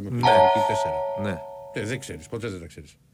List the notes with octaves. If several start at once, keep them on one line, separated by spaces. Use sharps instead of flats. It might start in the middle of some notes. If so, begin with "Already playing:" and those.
C#5 E5 F#5 A5 A#5